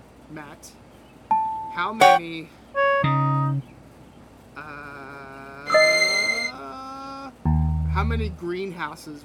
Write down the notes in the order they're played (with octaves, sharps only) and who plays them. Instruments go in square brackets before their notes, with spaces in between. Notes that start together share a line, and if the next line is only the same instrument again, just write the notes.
[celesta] A5
[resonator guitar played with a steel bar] C#5 [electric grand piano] F#5 [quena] G5
[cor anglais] C#5
[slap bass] C#3 [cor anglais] D#4
[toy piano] D#5 D#6 E6 [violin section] C7
[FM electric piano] D#2